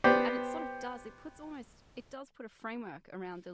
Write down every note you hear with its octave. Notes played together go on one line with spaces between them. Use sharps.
B3 G4 C5 D5